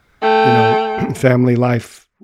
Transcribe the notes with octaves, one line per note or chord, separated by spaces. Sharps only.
A3 G5